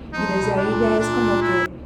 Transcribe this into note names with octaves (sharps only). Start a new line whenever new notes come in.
F3 D#4
B2
D4
A2
A#2
A#2 D4
E4